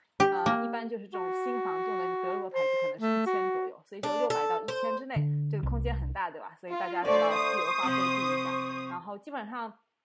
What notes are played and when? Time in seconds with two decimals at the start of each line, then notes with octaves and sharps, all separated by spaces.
0.20 G4
0.46 A#3
1.14 F#4
2.54 C5
3.01 A3
3.26 F#4
4.03 D4
4.30 A4
4.68 C5
5.16 D3
5.63 C2
6.71 F4
7.05 D3 A3 C5 D5 C#6
7.36 D#6
7.83 C3 F3